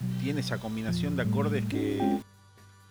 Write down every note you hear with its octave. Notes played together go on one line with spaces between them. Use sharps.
B2 F#3
E2 A#2 F3
A2 G3 A3
G#2 C#4 D#4 F#4
G#3 C4 C#4 F4 G5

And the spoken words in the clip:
Tiene esa combinación de acordes que.